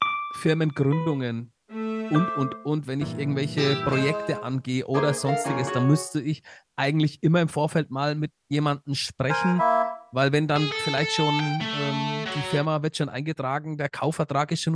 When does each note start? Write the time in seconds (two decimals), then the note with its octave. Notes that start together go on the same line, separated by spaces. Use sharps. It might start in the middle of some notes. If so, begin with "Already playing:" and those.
0.02 D6
0.92 B4
1.71 A3 E5
2.15 C5 D6
3.01 G2 A#2 E3
3.57 E4 G4
3.89 G#3 C5
4.94 A#3 G#4 C5 E5
5.24 A4 A#4 F5
5.44 F2 C#3 A#3 F4 C#5 G#5
5.67 F#4 G#4 C#5
9.30 A#4 C5 G#5
9.59 A#3 E4 E5
10.56 G#4
10.72 A4
10.98 A4
11.40 G5
11.61 A3
12.26 F#3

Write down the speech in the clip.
Firmengründungen und, und, und, wenn ich irgendwelche Projekte angehe oder sonstiges, dann müsste ich eigentlich immer im Vorfeld mal mit jemandem sprechen, weil wenn dann vielleicht schon ähm, die Firma wird schon eingetragen, der Kaufvertrag ist schon